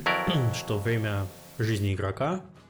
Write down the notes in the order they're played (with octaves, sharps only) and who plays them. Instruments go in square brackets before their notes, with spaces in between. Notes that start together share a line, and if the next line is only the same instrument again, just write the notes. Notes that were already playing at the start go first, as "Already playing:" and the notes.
[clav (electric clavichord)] F2 F#3 E4 A#4 D5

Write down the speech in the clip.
что время жизни игрока